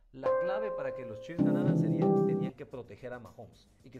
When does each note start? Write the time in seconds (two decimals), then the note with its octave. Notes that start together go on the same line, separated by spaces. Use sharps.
0.24 C5 D5
1.39 C#3 F3 G#3 C4 D4
1.64 C3 D#3 E3
2.02 G3 G4